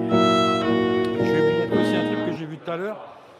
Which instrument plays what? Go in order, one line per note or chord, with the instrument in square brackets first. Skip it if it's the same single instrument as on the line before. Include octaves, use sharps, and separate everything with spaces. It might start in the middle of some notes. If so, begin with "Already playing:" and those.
Already playing: [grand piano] A#2 F#3 A#3 E4
[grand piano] A#2 F#3 A#3 E4 [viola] E5
[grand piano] A#2 F#3 A#3 E4 [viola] F#4
[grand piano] A#2 F#3 A#3 E4 [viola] A#4
[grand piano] A#2 G#3 B3 [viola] D#4